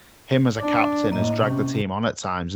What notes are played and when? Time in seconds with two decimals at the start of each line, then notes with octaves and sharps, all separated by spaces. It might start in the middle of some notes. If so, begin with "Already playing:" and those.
0.61 D4
1.12 A2 A#3 D#5
1.43 C3 C#4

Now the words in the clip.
him as a captain has dragged the team on at times.